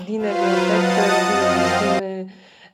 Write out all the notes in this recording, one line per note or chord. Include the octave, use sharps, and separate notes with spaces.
F#3 F4 B4 C5 F5
D#5 F#5 A5 D#6 A6
F#2 F3 C4 D#5 F5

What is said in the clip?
Dinę Bionfek, które robiły kostiumy